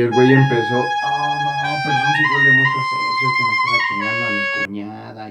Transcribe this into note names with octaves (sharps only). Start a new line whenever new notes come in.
G#5
A#5
G#5
G5
G#5
G5
G#5
A#5
C6
A#5
A#5
C6
C#6
A#5
C6
C#5